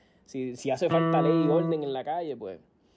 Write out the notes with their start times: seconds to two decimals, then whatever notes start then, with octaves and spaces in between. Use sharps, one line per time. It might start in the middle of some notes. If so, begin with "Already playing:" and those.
0.91 E3